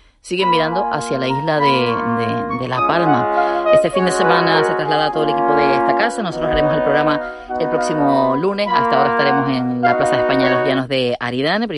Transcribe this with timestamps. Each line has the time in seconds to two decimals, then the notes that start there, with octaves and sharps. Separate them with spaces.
0.41 A#3 F4 B5
0.70 G#5
1.29 A#5
1.58 A#3 F4 B5
1.88 C#6
2.47 C#6
2.76 G#3 C#4 F4 D#6
3.05 F#5
3.35 F5
3.65 D#5
3.94 G#3 C#4 F#4 C#5
4.23 B4
4.53 A#4
4.83 G#4
5.12 A#3 C#4 F4
5.71 A#4
6.00 B4
6.30 B3 D#4 F#4
6.59 C#5
7.18 F5
7.47 B3 D#4 F#4 F#5
7.76 F5
8.06 B5
8.65 A#3 F4 B5
8.95 F#5
9.24 F#5
9.83 B3 D#4 F#4 F5
10.41 C#5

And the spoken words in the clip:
siguen mirando hacia la isla de, La Palma. Este fin de semana se traslada todo el equipo de esta casa. Nosotros haremos el programa el próximo lunes. A esta hora estaremos en la Plaza de España de los Llanos de Aridane, pero